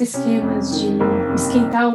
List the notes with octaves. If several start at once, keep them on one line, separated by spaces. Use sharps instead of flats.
C3 C#4
F2
D#3
F#1 A#3
C3